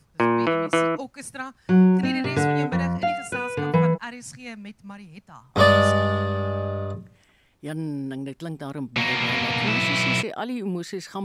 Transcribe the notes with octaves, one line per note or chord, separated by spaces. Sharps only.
A#2
E3
E3
F#3
C4
C3
D3
F2
F5
B4
D3
E3
G2 G#3 D5
B2 A#3
B1 E4